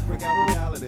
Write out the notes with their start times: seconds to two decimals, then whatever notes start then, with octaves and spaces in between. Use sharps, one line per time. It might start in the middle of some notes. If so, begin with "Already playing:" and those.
0.03 A#2
0.23 A#5
0.34 G3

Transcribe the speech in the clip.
Break out reality.